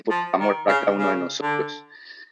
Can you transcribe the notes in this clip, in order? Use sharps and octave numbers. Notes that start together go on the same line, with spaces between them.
F3
D#3
C#3
C#3
D3